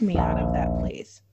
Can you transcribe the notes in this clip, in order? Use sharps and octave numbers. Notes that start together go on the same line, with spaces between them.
A#1 D#2